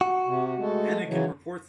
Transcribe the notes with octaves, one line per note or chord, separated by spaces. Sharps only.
F#4
C3
G#3 A3
C#3 E3 F#3